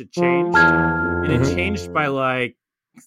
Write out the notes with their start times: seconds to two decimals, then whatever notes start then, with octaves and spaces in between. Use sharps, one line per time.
0.17 F3
0.54 E2 A5 F6 G#6
1.01 F2